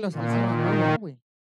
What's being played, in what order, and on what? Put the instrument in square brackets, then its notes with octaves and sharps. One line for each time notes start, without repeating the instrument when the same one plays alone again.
[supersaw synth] A#2
D#3